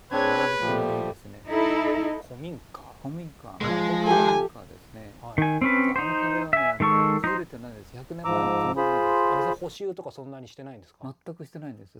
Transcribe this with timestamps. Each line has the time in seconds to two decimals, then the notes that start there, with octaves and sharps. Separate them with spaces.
0.12 C4 D4 G#4 B4 C#5 G#6
0.61 A#2 F3 G3 A3
1.48 D#4 E4 A4
3.61 F3 G#3
4.07 G4 A4 G#5
5.38 D#3 G#5
5.62 C4 C#4 B4
5.96 D#4 C5
6.53 E5 G#5
6.80 D#3 G#3 A4 C#6
7.24 D#4 C5
8.25 G#2 F3 A#5 D6 E6
8.77 F4 G#4 C5 B5